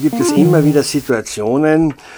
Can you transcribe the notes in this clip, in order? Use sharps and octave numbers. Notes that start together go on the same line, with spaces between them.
A#3
F4
D4
F#3
D#3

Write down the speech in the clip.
gibt es immer wieder Situationen,